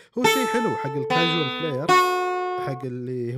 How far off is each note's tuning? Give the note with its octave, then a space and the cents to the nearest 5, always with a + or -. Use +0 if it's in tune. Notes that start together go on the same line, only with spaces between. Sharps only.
A4 +0
B3 +30
F#4 -30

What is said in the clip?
هو شيء حلو حق ال casual player حق اللي